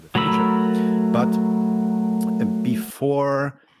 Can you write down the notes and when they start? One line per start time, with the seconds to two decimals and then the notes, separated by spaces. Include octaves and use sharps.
0.15 F#3 A3 A#4 B5 E6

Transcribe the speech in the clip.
the future. But uh, before